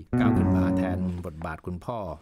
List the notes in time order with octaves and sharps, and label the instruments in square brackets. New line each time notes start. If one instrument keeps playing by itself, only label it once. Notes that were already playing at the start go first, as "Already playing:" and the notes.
[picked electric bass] B2
A2
F#2